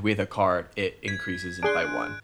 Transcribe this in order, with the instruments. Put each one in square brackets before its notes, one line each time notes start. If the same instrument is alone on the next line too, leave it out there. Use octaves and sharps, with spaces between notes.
[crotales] G#6 [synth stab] B6
[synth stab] D4 G#4 C6 [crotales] F#6 D7